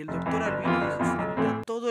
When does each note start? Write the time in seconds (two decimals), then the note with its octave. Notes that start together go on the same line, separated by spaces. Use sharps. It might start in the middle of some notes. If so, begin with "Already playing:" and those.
0.08 F1
0.26 F2 E3
0.45 G1
0.64 F2 E3 B3 F4
0.81 G1
0.99 F2 E3 B3 F4
1.19 B1
1.37 A2 E3 A3 C4